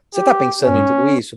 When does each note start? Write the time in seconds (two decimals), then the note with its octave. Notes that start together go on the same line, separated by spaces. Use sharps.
0.15 G4
0.62 C#4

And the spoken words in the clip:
Você está pensando uhum. em tudo isso?